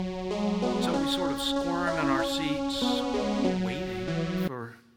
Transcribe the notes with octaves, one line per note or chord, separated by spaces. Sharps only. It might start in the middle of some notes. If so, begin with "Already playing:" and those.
Already playing: F#3
G#3
B3
C#4
C#4
E4
C#4
B3
G#3
F#3
E3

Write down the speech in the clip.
So we sort of squirm in our seats, waiting for